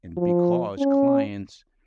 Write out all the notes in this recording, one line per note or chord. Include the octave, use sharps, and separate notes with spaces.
F3
C#4